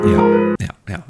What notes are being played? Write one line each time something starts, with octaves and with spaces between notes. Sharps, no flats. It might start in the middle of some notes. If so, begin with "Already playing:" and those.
Already playing: G#2 F3
A#4
B4